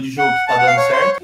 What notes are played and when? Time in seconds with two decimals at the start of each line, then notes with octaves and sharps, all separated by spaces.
0.18 F#5
0.48 A5
0.58 F#5
0.67 F5
0.78 C#5
0.92 C5
1.01 C#5